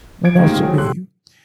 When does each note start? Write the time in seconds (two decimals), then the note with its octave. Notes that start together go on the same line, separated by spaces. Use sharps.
0.25 G#6 D7
0.39 D#3 G#3 A#3 C4 F4 G4
0.61 F#3 G#4
0.78 G4 A4 C6 F#6